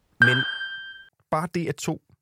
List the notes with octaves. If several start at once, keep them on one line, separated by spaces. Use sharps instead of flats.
G6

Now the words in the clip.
Men bare det, at to